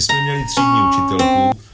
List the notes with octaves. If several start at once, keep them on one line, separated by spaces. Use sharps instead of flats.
A#5
C#4
C4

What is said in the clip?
jsme měli třídní učitelku,